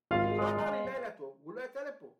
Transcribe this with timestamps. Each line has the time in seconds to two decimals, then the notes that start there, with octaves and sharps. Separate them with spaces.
0.11 G#1 F4 F5
0.38 G#3